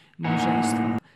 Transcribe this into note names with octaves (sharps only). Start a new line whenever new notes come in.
A2 A#3 D#4 F#5 G#5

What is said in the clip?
małżeństwa.